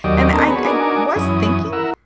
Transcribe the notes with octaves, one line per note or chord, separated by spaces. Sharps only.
D#2 F#3 G4 D5 D#5
A#3 C4 D4 D#4 A4 A#5
B3 F#4 G#4 B4 C#5
D4 D#4 F#4 A#4 G#5 D6
F#2 E3 C#4 D#6
E4 A#4 F#5 E6